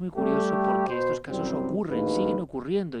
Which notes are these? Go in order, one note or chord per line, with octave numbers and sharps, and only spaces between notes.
G3 A3 G4
B2 C5
C2 F#2 G3 C4
A1 D2 G#2 D#3 A#3 B4